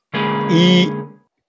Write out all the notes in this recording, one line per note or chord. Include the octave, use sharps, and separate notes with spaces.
D3 G#3 A#3 C#4 G#4 B4